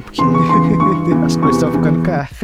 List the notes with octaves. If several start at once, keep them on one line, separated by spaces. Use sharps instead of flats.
E2 E3 C6
C#6
E2 C#3 E3 C6
G2 E3 C#6
E2 C#3 E3
E2 C3 E3 C#6
E2 E3